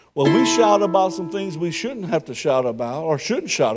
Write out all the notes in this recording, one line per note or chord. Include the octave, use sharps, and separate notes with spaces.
E4 A4 C6